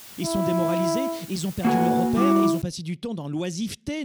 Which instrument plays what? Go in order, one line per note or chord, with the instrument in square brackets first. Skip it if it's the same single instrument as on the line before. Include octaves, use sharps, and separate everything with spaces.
[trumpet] E4
[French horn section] A2 A3 B4 [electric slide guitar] A#3 F#4 G#5 [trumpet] F#5
[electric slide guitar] G3 F#4 [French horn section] E4 [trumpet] D6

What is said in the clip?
ils sont démoralisés, ils ont perdu leur repère, ils ont passé du temps dans l'oisiveté.